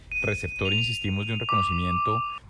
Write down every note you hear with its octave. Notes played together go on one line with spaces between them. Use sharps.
D#7
F7
D6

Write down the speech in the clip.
receptor, insistimos, de un reconocimiento